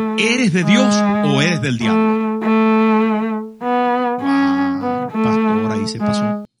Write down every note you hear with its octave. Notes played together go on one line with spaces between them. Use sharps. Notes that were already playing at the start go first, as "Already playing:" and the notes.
Already playing: A3
G#3
A3
A3
B3
C#4
B3
A3
G#3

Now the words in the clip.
¿Eres de Dios o eres del diablo? Wow, pastor, ahí se pasó.